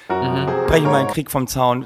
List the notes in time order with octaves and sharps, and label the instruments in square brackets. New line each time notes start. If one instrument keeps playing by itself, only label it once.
[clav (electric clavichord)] F#2 [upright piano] F#4 A#4
[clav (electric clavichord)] F3
[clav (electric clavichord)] C3 [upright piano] G#4 C5
[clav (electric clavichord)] A#3
[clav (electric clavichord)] G#2 [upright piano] A#4 C#5